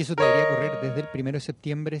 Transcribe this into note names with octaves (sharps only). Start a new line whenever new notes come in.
A#4 C#5 D#5